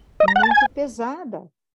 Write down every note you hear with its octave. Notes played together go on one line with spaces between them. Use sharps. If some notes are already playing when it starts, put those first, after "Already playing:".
D#5
A#5
F#5
A5
G#5